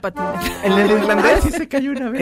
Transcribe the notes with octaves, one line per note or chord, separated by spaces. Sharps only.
F2 D4
F4
F2
G#3
F4
F#3 C#4
D4
F#3
C#4
D4
A2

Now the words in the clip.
patineta. En el irlandés. sí se cayó una vez.